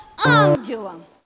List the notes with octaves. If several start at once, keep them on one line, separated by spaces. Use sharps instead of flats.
D3 D5